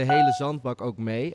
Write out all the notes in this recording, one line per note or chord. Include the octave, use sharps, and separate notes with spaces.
F#5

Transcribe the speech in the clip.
hele zandbak ook mee.